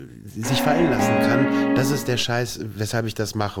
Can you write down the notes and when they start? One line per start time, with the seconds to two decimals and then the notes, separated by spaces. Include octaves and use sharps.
0.45 B2 C#4
0.99 A#2 G#3 C#4 G5